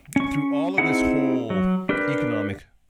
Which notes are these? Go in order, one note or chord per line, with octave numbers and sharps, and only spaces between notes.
C#4 C#6
C4 D#4 E4 G#4 F#5
F#3
D4 G4 A#4 B4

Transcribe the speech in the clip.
through all of this whole economic